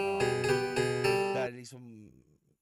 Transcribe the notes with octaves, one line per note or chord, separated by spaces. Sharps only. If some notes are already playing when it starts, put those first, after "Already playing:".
Already playing: G3
B2 G#4
G#4
B3 G4
B2 G#4
G3 A4